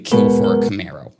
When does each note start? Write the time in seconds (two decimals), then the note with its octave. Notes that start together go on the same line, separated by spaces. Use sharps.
0.11 B2 G#3 B3 A#4
0.44 A#4